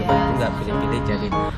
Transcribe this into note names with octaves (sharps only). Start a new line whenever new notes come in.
C#3 G#3 F5 A#5
C#3 G#3
D#3 G#3 G#5 C#6